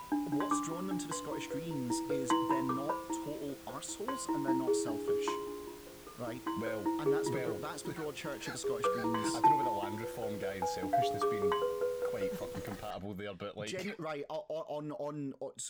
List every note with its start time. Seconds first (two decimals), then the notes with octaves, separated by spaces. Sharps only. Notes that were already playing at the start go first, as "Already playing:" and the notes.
Already playing: B5
0.12 D4
0.32 D4
0.40 C6
0.51 D4 D6
0.71 F4
0.91 D4
1.11 B4 C6
1.31 E4
1.51 B4
1.71 E4
1.90 E4
2.10 B4
2.30 E4 C6
2.49 E4 B5
2.69 A4 D6
2.89 C5 B5
3.10 E4
3.29 E4
3.49 C5
3.70 C5
3.88 E4
4.08 C5 C6
4.29 E4
4.48 E4
4.67 G#4
4.88 D4
5.08 G#4
5.28 F4 C6
5.47 D4
5.67 F4
5.87 C5
6.07 A4
6.27 E4
6.46 E4 C6
6.67 C5
6.86 E4
7.06 G#4
7.26 F4
7.45 C5
7.66 C5
7.85 F4
8.05 C5
8.25 E4
8.45 B4
8.64 G#4
8.84 B4 D6
9.04 E4
9.14 C6
9.24 E4
9.44 F4 A5
9.63 F4
9.83 F4
10.03 B4
10.22 B4
10.43 B4
10.62 B4 G#5
10.83 D4
10.93 F5
11.02 G#4
11.22 G#4 D6
11.42 G#4
11.52 C6
11.62 B4
11.81 B4
12.02 B4
12.21 B4
12.41 F4
12.61 B4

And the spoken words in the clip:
What's drawn them to the Scottish Greens is they're not total arseholes and they're not selfish, right? Well, And that's the well, that's the broad church of the Scottish Greens. I don't know whether land reform guy and selfishness being quite fucking compatible there, but like, Genu- right on on on